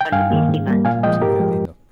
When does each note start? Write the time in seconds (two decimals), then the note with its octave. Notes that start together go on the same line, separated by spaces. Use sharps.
0.01 G5
0.12 G2 F5 G#5
0.30 D#3 A#3
0.49 G#2
0.67 G3 A#3
0.85 A#2 F5 G#5
1.03 G#3 D#5 G5
1.06 F3
1.22 G#2 G4 A#4
1.40 F3 G#3